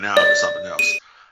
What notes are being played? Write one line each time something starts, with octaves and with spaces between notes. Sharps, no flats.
D5
D#7